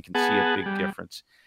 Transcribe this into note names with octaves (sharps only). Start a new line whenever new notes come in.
B3 G#4 F#5 A5
G3